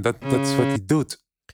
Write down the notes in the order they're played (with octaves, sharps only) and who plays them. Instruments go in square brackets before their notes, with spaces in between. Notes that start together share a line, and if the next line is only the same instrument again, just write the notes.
[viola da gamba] C#3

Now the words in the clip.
Dat, dat is wat hij doet.